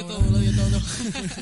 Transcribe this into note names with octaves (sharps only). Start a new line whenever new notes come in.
A#1 G#2